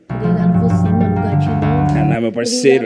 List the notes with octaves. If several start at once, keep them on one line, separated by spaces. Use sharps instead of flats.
B1
F3
F3
G2
G2
G3
G3
A#3
D3
D2
D2
F#3